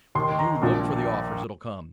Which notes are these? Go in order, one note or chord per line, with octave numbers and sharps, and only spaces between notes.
D#2 D#3 C6
A#5
A#1 A#2 F3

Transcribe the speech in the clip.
You look for the offers that'll come.